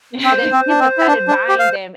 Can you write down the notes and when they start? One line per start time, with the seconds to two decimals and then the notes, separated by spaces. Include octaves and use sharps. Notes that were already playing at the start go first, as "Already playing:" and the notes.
0.24 C4 C5
0.52 C4
0.69 D4
0.80 C4
0.98 E4
1.07 D4
1.28 D4
1.48 G4
1.59 F5